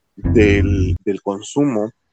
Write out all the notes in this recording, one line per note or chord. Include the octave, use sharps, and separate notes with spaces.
F#1 E2 E3 C4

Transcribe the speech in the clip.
del, consumo